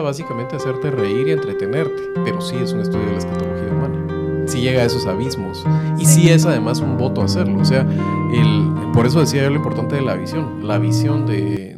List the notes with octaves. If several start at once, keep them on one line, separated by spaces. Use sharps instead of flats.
C4
G4
G4
G4
G4
F3
G4
F2
G4
D#3
G4
G4
A#4
A#4
D#3
D#3
A#3
G2
G2
D#3
F4
D#3
A#3
D#3
C4
C4
D#4
A#2
D#4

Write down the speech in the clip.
básicamente a hacerte reír y a entretenerte. Pero sí es un estudio de la escatología humana. Sí llega a esos abismos. Y sí, Sí. es además un voto hacerlo. O sea, el, por eso decía yo lo importante de la visión. La visión de,